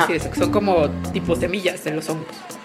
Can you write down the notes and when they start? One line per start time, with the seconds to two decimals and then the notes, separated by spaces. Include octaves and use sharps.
0.18 D#1
0.37 F1 A2 D4
0.60 G2
0.77 F2
1.13 F2
1.28 E1 A#1 B2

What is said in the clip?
decir eso, que son como tipo semillas de los hongos.